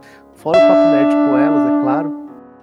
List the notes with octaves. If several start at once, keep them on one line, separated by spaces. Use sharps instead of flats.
D4 E5